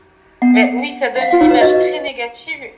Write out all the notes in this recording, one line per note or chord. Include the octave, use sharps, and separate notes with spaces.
B3 F#5
F#5
F5
F4 F5
D#4 C#5
B4
F#4 D#5